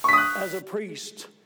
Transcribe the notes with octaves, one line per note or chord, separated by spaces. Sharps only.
C#6 D#6 F#6 B6